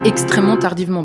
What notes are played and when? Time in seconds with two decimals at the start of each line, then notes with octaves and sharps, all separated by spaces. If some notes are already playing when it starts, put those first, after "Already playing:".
Already playing: C#2 C3 F3 C4
0.15 F4
0.30 F#4
0.45 F4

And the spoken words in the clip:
extrêmement tardivement.